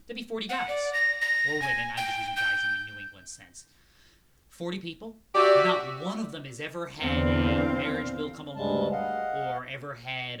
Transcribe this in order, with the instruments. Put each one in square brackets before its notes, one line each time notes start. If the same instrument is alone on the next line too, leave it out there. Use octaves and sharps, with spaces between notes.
[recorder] F#5
D5
A#6
A#6
G#5
G5
G6
[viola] F#4 E5 [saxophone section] G4 D5
[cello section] E2 D3 [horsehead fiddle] C4 F5
[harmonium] D2 G2 G3 G#3 A5
D#5 F5 F#5